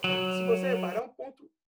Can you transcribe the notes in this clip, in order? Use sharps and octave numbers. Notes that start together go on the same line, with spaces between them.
F#3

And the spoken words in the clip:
É, se você reparar, é um ponto